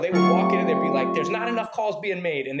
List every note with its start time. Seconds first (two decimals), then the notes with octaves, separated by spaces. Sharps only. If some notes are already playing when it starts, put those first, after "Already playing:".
0.12 F#3 G3 A3 C4 F4 C#6